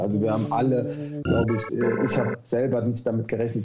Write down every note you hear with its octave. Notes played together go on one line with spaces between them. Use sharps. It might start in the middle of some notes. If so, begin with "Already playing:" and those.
D3
F2 C3 E3 F#3 F6
A4 C#5
G3 A3 A4 B4 C5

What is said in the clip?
Also wir haben alle, glaube ich, äh, ich habe selber nicht damit gerechnet.